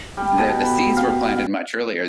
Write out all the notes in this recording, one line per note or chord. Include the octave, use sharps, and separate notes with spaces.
G3
B2
B5
F5